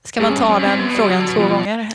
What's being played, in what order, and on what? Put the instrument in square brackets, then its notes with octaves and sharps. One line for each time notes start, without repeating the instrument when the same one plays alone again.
[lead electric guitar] G2 [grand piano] G#3
[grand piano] C#4
[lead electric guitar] F#2 [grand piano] C#4
[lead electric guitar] G2
[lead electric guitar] G#2 [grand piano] C4
[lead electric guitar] F#2 [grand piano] B3
[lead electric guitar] B2
[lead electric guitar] C3 [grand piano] G3
[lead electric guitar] C#3 [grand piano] F#3
[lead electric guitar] D3
[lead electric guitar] B2 [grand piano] F#3
[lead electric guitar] B2 [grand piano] F3
[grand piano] F3